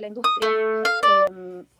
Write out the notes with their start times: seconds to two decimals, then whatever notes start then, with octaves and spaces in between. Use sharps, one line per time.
0.24 D#6
0.42 A3
0.85 F5
1.03 D5